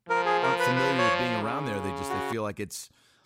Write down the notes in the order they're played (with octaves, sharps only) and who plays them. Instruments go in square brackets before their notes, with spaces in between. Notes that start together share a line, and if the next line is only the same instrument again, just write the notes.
[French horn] F3 [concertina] A#4
[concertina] G#4
A#4
B4
B4
C#5
[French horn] C#3
[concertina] F#4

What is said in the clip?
aren't familiar with being around there. They just they feel like it's,